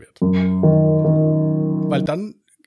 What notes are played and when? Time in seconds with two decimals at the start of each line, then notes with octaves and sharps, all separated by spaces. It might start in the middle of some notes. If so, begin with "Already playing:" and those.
0.22 F#2
0.63 D#3
1.04 D#3